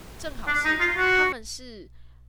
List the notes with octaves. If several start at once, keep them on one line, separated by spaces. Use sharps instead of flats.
D4
D#4
F4
F#4